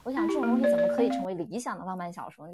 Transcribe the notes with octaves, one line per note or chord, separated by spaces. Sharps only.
E4
G4
A#3
D5
D5
C4
F5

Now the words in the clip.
我想这种东西怎么可以成为理想的浪漫小说呢？